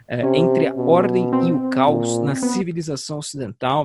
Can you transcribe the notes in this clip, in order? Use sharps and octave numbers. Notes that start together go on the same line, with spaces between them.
C3 C#4
B2
C4
A#2
B3